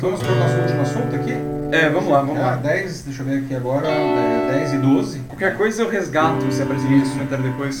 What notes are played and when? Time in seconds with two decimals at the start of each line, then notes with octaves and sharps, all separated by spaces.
0.20 B2 D3
3.84 D4 F#4 E5
6.21 G2 C3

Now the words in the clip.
Vamos para o nosso último assunto aqui? É, vamos lá, vamos Ah, lá. 10, deixa eu ver aqui agora, é, 10 e 12. Qualquer coisa eu resgato, se aparecer um comentário depois.